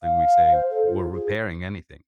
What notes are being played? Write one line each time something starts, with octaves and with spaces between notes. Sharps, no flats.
F5
C5
A4
F4
G#4